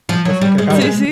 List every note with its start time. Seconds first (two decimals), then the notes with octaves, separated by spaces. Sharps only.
0.09 F3
0.25 F#3
0.41 G3
0.58 G#3
0.70 G3
0.81 G#3